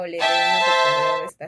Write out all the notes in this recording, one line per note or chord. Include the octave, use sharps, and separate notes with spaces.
E5 G5 A5
C5